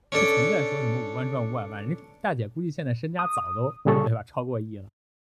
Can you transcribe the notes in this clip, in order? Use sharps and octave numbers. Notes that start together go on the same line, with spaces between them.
C#4 D4 A4 D5
D#6
A#2 C#3 G3 G#4 A4 C#6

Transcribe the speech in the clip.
不存在说什么五万赚五百万，人家大姐估计现在身家早都对吧，超过亿了